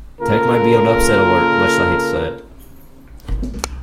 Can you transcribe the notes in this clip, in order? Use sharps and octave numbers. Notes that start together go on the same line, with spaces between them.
C#3 A#3 F4 A4 A#4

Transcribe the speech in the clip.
Tech might be on upset alert. As much as I hate to say it.